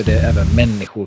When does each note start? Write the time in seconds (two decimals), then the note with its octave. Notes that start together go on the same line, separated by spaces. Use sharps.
0.06 F1 A#1 E2 D#3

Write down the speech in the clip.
är det även människor